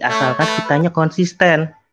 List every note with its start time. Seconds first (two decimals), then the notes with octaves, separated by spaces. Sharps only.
0.08 A3 C#5
0.40 A3 C#5
0.48 B4
0.56 A4
0.65 B4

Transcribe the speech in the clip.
asalkan kitanya konsisten.